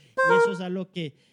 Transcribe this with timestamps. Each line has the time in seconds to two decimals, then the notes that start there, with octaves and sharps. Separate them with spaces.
0.18 C5
0.29 A#4